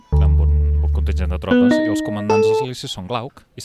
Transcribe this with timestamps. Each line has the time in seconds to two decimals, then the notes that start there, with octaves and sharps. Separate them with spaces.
0.13 D2
1.51 B3
1.71 D#4
2.30 A4